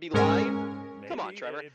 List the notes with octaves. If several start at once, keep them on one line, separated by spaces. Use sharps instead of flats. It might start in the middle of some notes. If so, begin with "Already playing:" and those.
G#2 G#3 C#4 A#4 G#5 C#6